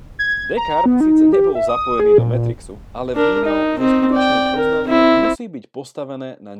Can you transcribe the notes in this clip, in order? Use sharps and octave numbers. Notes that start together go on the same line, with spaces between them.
G#6
A#5
B3
D#4
G4
E5
D#6
G#4
A#2
D4 A#4
D#4
C4 D#4
D5 G5
A#4
C4 E4